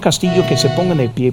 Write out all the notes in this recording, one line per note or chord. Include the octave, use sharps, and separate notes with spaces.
B2 D#3 F#4 E5 F#5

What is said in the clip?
Castillo, que se pongan de pie,